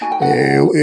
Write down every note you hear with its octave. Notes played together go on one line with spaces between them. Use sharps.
D#4 F#4 G#5
G5
F#5